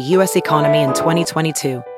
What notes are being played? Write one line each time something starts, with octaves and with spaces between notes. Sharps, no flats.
A4
A3 D4 E4
D3 F3 G#4